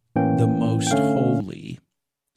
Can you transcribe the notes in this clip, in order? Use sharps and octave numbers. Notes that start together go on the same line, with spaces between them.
A2 E3 A#3 C#4 G5
G5
D3 A3 C#4 F5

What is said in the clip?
the most holy.